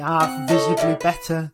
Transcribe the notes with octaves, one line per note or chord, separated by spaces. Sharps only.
C4 F#5
D#4 F#4 A4 C#5
A2 D3 G3 E4
B4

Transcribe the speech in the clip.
are visibly better